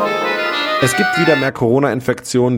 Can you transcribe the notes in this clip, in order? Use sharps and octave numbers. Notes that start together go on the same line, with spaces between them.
A4
B4
F4
D4
D#5
G4
F#5
F4
A5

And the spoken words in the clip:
Es gibt wieder mehr Corona-Infektionen.